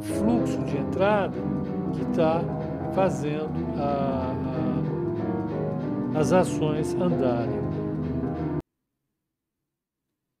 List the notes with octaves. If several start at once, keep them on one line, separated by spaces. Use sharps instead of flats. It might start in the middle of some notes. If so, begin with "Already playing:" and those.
Already playing: G#2
E3 G#3 C#4 E4
C3
D#3 G#3 C4
G2
E3 G3
C#3
F#3 B3
D#2
D3 G3 B3 D#4
F#2
D#3 F#3
C2
B2 G3 B3
D#3
G#3 C4
C#2
C#3 E3
C#2
C#3 F#3 A#3
D#3
F#3 A#3
E2
C3 F3 A3
C2
B2 F#3 A#3
F2
C3 D#3 G#3
G#2
D#3 G3 B3
C#3
F3 A#3
A2
F#3 A#3 D#4
D#3
G#3 C#4 F#4
B2
G3 A#3 D4
B2
F#3 B3 D4
D2
D3 F3 A3
C3
F3 A#3
B2
G#3 C4 F4
C3
D#3 G#3
G#2
D#3 G#3
E2
C3 E3
D#2
D3 F3 A#3 D#4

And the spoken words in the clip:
fluxo de entrada que está fazendo a, a, as ações andarem.